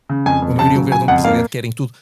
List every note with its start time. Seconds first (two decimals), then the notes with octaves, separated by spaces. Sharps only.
0.09 C#3
0.26 F2 G#5
0.42 F2
0.59 C#3 A5
0.76 F#3
0.92 C#3 G#5
1.08 F2 F#5
1.24 A#3 F5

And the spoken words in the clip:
A maioria é um governo de um presidente, querem tudo.